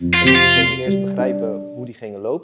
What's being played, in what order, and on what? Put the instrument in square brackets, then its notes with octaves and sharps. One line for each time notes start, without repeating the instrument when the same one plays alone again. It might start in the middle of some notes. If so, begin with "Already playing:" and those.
Already playing: [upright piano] F2
[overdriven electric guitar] F4
[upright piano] C3 [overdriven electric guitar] G4
[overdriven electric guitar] F4
[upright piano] C3
G3
D4